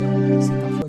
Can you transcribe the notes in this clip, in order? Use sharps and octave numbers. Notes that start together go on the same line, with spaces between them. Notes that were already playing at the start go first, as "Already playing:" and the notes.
Already playing: C3 G3 D4 G4 D5